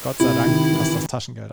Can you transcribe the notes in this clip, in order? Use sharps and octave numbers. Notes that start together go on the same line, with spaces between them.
C3 E4
D#3
E3